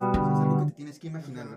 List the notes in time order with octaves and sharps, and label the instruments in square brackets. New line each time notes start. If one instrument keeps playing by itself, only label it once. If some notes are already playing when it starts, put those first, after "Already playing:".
Already playing: [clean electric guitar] B2 G3 B3 F#4
[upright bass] D3